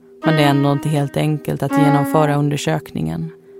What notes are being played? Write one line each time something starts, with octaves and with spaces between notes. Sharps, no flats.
D#4
C#4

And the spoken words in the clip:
men det är ändå inte helt enkelt att genomföra undersökningen.